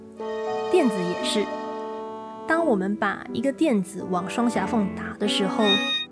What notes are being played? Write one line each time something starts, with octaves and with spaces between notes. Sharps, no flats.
A3 A4 D#5
G2 D4
F2 A3
B3 C#4
D#6 A#6